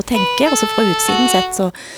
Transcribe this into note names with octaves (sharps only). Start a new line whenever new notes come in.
B4
A4
F#4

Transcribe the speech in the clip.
og tenker. Altså fra utsiden sett så